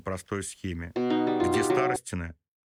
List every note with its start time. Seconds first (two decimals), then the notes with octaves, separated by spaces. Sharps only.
0.96 B2
1.10 D#4
1.27 G3
1.40 F4
1.54 G4
1.70 F#3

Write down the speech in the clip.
простой схеме. Где Старостины,